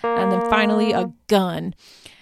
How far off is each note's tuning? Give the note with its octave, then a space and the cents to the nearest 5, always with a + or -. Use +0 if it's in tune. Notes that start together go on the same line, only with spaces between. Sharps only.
A#3 +0 A#5 +0